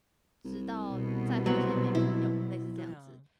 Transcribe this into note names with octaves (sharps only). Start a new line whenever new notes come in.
C2
B2
F#3 B3 C4
E4